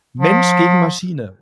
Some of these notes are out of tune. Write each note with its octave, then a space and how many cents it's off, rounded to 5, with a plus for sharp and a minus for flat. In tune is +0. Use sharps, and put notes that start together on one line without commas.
F3 +35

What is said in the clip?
Mensch gegen Maschine.